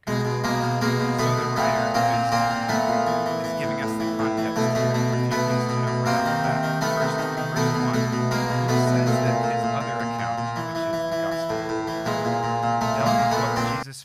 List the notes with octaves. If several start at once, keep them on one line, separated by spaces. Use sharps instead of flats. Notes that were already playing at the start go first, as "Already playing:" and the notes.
B2 G#3
B2
B2 G#3 A#3
B2
B2 G#3 A#3
B2
B2 A3 B3
B2
A#2 A3 B3
A#2
A#2 A#3 C4
A#2
A#2 A#3 C4
A#2
A#2 A3 B3
A#2
E3
E3
E3
A2
A2
E3
A2
E3
B2 A3
B2 A3
B2 A3
B2
B2 A3 B3
B2
B2
B2
C3 A#3 C4
D#3
C3
D#3
D#3 A3 B3
C3
D#3
D#3
B2 A3 B3
B2
B2 A3
B2
B2 G#3 A#3
B2
B2 A3 B3
B2
A#2 A3
A#2
A#2
A#2
A#2
A#2
A#2
A#2
E3
E3
E3
E3
E3
A2
A2
E3
A#2 G#3
A#2
A#2
A#2
A#2 A3
A#2
G#3 A#3
A#2
A3 B3
A#2
A#2 C4 D4